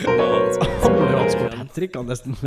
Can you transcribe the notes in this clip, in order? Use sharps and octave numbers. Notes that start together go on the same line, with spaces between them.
B2 F#3 A#3 A#4 C5
B4 C#5
A#4 C5
E2 B2 G3 A#3 B4 C#5
A#4 C5
G#4 A#4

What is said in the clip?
Ja, han, Han burde jo hatt skåret hat trick, han nesten.